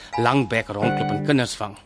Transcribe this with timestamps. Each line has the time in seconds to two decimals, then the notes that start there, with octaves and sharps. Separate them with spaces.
0.13 F5 G#5 B5
0.82 D3 G3 G4 C5 F#5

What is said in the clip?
langbek rondloop en kinders vang.